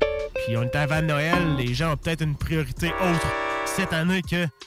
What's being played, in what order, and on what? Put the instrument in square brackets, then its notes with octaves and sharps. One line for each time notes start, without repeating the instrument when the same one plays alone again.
[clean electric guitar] A4 C#5 D5
C5
D2 D#3 C#4 C6
[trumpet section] D4 E4 G4 A#4 C#5 D5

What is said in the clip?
Puis on est avant Noël, les gens ont peut-être une priorité autre cette année que